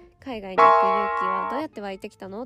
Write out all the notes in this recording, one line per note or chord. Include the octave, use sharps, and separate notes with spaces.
A#4 E5 G#5 C6 C#6 E6